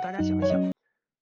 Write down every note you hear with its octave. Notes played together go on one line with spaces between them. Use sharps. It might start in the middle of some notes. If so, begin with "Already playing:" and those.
Already playing: F#5
F#2 F#3 D#4
C#5
F#3 C#4 D#5